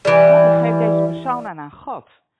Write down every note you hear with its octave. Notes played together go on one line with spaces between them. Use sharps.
E3 G3